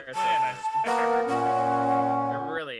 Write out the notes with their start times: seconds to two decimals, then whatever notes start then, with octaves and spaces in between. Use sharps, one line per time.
0.15 A5
0.86 A#3 B3 A#4 F#5
1.28 A#2 C#4 F#5